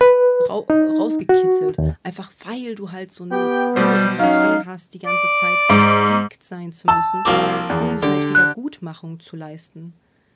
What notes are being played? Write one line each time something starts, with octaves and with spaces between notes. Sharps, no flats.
B4
D#4
F#4
D#2
B3 G4 G5
B2 G3 C5
F#3 C#4 D#4 F5
D5
G#2
A5 E6
C2 F3 A#3 C4 F#4 D6
E2
D3 G4
F#6